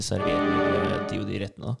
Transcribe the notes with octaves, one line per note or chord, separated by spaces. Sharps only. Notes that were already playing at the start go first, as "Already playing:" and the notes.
G#3 D4 G4 D5 D#5 F#5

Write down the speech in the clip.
serverer eh, de og de rettene.